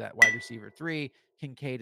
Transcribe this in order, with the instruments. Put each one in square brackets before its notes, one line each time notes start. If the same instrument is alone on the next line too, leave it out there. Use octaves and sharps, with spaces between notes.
[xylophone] B6